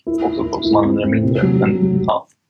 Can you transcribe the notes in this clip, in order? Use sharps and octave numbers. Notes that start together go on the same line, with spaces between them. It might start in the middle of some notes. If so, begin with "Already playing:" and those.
E4
E4
E4
E4
C4
C4
C3
F#3
C3
F#3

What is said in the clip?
också folk som använder det mindre. Men ja,